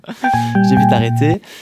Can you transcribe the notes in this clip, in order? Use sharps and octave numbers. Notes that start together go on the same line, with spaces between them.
G5
A#2 G#5
G3 G5
A#2 G5
A#2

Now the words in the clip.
j'ai vite arrêté.